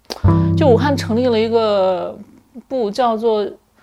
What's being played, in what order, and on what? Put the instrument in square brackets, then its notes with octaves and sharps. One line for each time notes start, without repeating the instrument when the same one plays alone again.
[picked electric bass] G2 E3